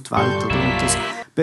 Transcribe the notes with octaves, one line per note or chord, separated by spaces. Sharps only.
G2 A#2 D3 G3 A4 C6 C#6 G6
B1 F#2 A#2 A#3 D4 E4 F4 B6